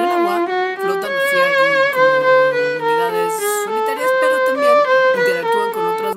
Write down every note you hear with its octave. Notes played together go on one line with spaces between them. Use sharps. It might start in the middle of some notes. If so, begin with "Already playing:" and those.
Already playing: F4
F#4
G4
C#5
C5
C5
B4
A#4
A4
G#4
A4
C5
D5
C5
B4
A#4
A4